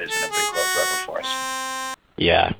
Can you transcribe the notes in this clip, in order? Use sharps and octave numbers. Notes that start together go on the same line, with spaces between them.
A4
G#4
F#4
C4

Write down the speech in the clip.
isn't a big growth driver for us. Yeah.